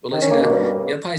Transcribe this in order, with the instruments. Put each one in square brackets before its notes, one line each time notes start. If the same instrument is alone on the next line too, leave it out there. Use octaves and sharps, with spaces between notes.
[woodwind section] D#3
C#4
A#3
B2
G2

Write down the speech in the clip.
Dolayısıyla yapay